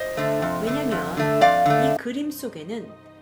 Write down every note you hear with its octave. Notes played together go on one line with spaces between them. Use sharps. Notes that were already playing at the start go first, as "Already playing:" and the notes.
Already playing: C5 D#5
D3 A3
F2
D3 A3
F2
D3 A3
F2 D5 F5
D3 A3